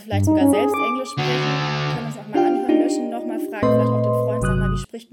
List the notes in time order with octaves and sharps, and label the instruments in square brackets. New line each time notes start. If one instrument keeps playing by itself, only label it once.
[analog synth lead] G2
D#4
C#4
G#4
D6
[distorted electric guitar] D3 F#4
[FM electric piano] D4 F4 G4 F5 G5
D4 D#4 F4 G4
A#2 A3 C4 B4 D#5 C6
G1 C3 F#3 D#6 F#6